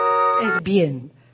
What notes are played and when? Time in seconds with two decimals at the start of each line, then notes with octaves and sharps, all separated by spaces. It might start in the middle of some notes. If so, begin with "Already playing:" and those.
Already playing: F#4 A#4 C#5 D#6
0.43 F#4 A4 F6